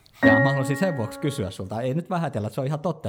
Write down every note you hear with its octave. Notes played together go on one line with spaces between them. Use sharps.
C#4 A#6